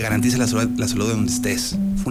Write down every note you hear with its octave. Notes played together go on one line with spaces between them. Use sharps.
B3
B3
G3